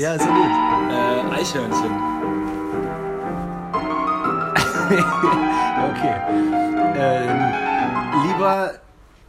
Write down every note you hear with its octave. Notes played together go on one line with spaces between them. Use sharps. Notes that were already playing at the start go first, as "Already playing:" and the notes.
D#2 D#3 F#3 A5
B5
A#5
C2 C3 D#3 F#3 B5
G2 D3 F3
D#2 D#3 F#3 B5
G2 D#3 F#3
C#2 C3 E3
F2 D3 F3
F#2 D#3 F#3 C6
C#6
D#6
E2 C3 E3 E6
E6
F6
F#2 D3 F3 F6
F6
D#6
C#6
D#2 D#3 F#3 B5
G#5
G5
F#5
C#2 B2 F#3 G5
F5
G#2 D#3 F#3
F5
G2 E3 F5
D2 C#3 F#3 F#5
G5
G#5
A5
G5
C2 B2 F#3 G#5
C6
B5
D3 F#3 A5